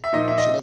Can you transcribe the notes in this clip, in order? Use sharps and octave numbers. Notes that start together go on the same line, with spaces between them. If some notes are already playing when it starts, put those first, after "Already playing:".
E5
A#2 F3 D#4 D#5
E5
D#5